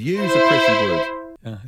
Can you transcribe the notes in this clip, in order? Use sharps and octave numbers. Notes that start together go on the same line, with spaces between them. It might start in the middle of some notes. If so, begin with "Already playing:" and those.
E4 C5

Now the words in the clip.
Yews a pretty wood. Yeah.